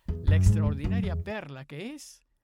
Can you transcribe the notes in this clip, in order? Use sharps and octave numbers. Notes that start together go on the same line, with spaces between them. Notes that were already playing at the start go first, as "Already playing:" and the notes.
E2
F#2
G#2
E2
F#2
E2